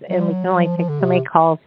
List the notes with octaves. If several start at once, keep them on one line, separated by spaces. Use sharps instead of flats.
F#3
G3
F#3
F3
F3
D3
C3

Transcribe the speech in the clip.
and we can only take so many calls.